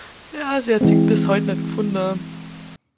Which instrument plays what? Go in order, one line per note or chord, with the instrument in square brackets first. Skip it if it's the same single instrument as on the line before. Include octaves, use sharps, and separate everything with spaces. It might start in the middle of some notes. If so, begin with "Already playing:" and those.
[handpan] E3 G#3 C4